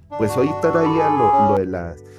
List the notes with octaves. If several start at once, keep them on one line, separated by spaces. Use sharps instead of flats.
D4
F#4
D4
F#4 E6
D6
A4
B5
G#4 G#5
G#4
C#4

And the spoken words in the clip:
pues hoy traía lo, de las